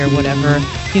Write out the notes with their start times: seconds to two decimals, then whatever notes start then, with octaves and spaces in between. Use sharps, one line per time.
0.06 C#3